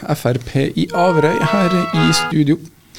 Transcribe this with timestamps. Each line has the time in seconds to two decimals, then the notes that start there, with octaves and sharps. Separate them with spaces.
0.91 A#4
1.41 E5 C#6
1.95 B3 G#4 F6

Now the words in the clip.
Frp i Averøy her i studio.